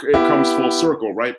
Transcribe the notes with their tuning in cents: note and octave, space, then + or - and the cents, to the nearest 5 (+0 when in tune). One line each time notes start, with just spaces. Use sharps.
B3 -5 E4 +15 G4 +0